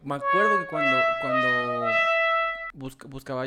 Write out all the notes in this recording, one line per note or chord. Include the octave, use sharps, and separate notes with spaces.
C#5
E5
D#5
E5